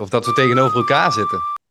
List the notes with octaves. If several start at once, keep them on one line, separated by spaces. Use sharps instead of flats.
D6
D#6
E6
D#6
D6